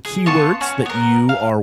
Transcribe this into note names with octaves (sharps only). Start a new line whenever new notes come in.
G#4
B3 F4 A5 C#6
C#4 F#4
B3 A#4
F5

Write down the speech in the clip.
keywords that you are